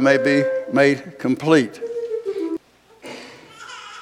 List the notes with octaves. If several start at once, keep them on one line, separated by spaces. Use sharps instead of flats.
C5
A#4
A#4
A4
G4
E4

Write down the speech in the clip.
may be made complete.